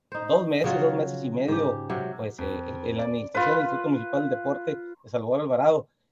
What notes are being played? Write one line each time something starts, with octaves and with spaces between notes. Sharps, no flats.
D#4 C5
C#3 F#3 F4
G#2 G4
C3 F#3
F2
D5
F4 B4